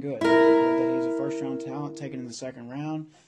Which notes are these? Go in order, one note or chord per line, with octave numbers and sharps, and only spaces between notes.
E4 A#4